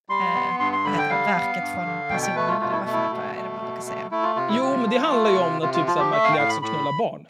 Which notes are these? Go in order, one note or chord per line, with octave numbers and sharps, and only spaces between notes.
G3 C6
B3
G2 C6
C6
D3 B5
G5
G3 F5
B3
G2
D3
B2 G5
G5
A3 B4
F4
B2 F4
E4
A3
E4
B2
A3
B2
A3
A3 E4
F4
C3 F4
E4
C3 F4
F3
A3
C3
C3 F4
F4
F3 F4
G4
A3 E5
F5
G5
A2 F5
B5
A2 B5